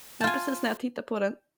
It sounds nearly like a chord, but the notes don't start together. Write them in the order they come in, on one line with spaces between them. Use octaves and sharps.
A5 F4 G#5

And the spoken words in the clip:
Men precis när jag tittar på den